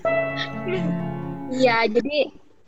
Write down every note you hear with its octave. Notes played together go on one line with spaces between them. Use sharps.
C#3 E5
C#3
A3
F3
C#3
C#3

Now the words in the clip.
Iya jadi